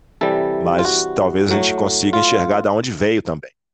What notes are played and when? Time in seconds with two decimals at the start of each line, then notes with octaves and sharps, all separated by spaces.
0.21 C3 E3 G3 A4
0.79 F4
0.85 F#4
1.48 A2 F#3 A3
2.13 F4